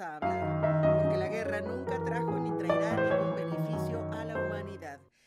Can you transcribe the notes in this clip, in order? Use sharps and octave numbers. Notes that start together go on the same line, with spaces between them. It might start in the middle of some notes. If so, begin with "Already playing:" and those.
F#2 F5
D#3
D#3 E5
F#2 D#5
F#2
F#2
F#2 C#5
F#2 B4
E3 A#4
A#4
E3
A#4
A2 G#4
E3
E3 D5
A2
C5
E3 C#5
E3
D#3
F#2
D#3
D#3
F#2 C5